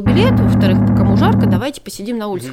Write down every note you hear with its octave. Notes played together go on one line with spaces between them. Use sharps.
A2 G3 A#3 B3